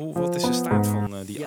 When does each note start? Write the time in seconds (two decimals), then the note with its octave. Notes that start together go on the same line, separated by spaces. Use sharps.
0.16 F3
0.44 B3
0.71 G#2